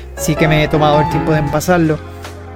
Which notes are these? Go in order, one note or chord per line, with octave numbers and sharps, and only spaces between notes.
D2 C#5
D5
C#3 F3 E5
F5
D2
C#3 F3
E2 A5
C#3 E3
E2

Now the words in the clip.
sí que me he tomado el tiempo de pasarlo,